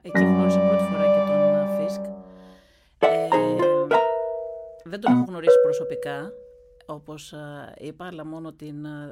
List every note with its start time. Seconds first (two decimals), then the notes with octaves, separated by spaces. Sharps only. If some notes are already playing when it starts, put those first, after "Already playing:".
0.14 F#2 F#3 G3 D5 A#6
3.03 A4 D5 E5 F#5
3.32 B1 D#4 G#4 C5 A#5
3.59 F4 C5
3.91 A#4 B4 E5 F#5 A#5
5.06 B2 F3 B3 F#5
5.47 B4 C#5